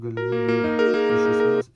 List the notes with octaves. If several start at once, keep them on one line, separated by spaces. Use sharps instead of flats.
F#4 A#4
A#3
A#3
D#4
G#4 A#4
F#4
A#3 G#4
A#3
D#4
A#4